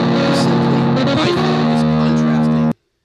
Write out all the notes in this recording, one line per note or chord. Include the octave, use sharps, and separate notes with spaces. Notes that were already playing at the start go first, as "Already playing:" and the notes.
Already playing: C#3 F3 A#3
C#4
C4
C#4
D#4
F4
D#3 A#3 F#4